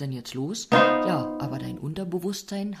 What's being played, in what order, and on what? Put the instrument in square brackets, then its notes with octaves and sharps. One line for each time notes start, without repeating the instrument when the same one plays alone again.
[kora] B3 D#4 F4 C5